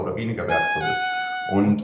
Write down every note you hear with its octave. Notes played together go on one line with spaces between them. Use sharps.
G#5
F#5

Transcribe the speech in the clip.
oder weniger wertvoll ist. Und